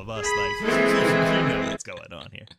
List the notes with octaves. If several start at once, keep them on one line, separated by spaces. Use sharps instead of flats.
G#4 B5
E3 G#3 C4 E4 G#4 A4